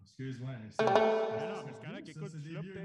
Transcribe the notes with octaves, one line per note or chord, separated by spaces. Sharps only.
A3
G3
A3